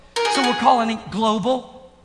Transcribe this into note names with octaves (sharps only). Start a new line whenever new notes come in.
A#4
G#4
F#4
G#4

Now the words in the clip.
So we're calling it global,